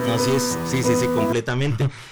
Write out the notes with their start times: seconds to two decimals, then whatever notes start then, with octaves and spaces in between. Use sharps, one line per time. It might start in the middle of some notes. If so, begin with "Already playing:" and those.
Already playing: C3 B3
0.17 B3
0.50 E2
0.84 B3
1.17 E4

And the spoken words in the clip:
Así es, sí, sí, sí, completamente.